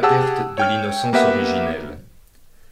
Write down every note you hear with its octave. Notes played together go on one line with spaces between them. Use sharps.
G4 G#4 F#5 A5 E6
C#5 G5 F6
A#3 B3 G4 B4 E5 F#5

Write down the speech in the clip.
perte de l'innocence originelle.